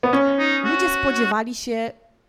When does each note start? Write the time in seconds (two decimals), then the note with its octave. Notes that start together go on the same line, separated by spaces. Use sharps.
0.03 B3
0.13 C#4
0.39 D#4
0.64 F#4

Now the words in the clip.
ludzie spodziewali się